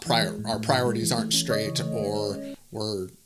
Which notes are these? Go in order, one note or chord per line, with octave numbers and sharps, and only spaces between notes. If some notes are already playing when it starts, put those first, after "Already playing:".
E3
G#3
A2
A2
E3
G#3
E3
A3
C#4
C#3 C#5 D#5
E3
A3
D#3
G#3
C#4